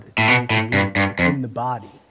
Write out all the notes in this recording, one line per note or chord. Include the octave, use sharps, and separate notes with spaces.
A2
B2
A2
G2
G2
F2